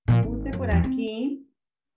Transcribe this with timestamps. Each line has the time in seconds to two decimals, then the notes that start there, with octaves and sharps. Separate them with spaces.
0.08 A#2 F3
0.23 G#1
0.53 F#2
0.71 E2
0.84 C4